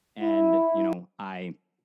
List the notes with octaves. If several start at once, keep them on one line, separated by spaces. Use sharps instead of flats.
E4